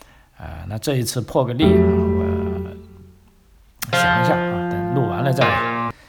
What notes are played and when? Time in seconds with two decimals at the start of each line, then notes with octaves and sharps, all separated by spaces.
1.62 F2 F#3 G3 A3
3.93 F3
5.41 A#2